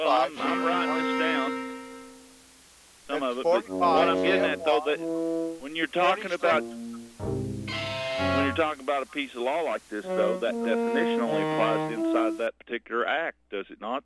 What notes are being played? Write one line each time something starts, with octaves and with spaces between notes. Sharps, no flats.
C4 A#4
F#2
E3
A#2
C2 G#2
C5 E5
F#2 C#4
F#3
A#3
D#3
E4